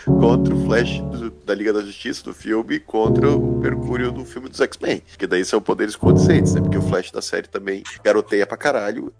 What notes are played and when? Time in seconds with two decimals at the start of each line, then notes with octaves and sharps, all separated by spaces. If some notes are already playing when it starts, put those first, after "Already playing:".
0.07 D2 C#3 F#3 C#4
3.05 C#2 B2 G#3
6.02 G#1 F#2 D3 F#3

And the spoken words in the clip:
contra o Flash do- da Liga da Justiça do filme, contra o Mercúrio do filme dos X-Men. Que daí são poderes condizentes, né? Porque o Flash da série também garoteia pra caralho.